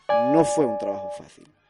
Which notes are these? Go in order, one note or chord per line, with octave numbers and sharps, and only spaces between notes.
D5 G#5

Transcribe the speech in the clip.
No fue un trabajo fácil,